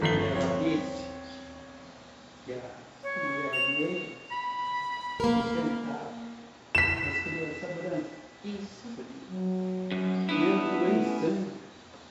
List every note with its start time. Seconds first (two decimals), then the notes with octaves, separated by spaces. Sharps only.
0.02 G1 F3 B6 C7 G7
0.35 C4 C#5
3.03 C#5
3.53 F7
4.31 B5
5.20 A#3 A#4
6.75 B6 E7
9.28 F#3
9.92 F#2
10.29 B3 D4 E4
10.86 A3
11.03 C#4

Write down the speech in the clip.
Aquele ela disse que a mulher negra sustentava as crianças brancas. Isso. E eu doei sangue